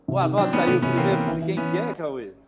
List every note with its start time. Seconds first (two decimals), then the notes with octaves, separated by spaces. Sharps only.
0.08 C3
0.22 D#3
0.38 F#3 C4 D4
0.52 D#3 B3 C#4
0.67 C3 A3 B3
0.82 C3 B3 C#4
0.97 E3 A#3 C4
1.12 E3
1.28 E3
1.42 E3
1.57 E3 B3 C#4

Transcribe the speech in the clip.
anota aí o primeiro de quem que é, Cauê?